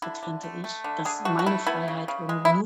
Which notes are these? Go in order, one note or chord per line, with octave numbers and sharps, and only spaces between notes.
D3 E4
D3
A3
A3
D3
D3 G#4
A3 F#4
F#4
A3 E4
B3 E4
C#3
C#3
G#3
E4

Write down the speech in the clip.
getrennte Ich, dass meine Freiheit irgendwie nur